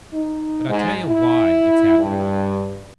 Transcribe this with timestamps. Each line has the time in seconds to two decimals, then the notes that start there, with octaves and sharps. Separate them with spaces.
0.13 D#4
0.69 G#2
1.05 E4
1.99 G2